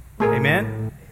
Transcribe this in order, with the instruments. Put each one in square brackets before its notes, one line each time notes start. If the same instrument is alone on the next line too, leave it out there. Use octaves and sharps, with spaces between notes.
[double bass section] A2 [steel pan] A3 G#4 A#4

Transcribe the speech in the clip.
Amen?